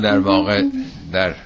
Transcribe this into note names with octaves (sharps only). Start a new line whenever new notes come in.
C#4
D4
C#4
C4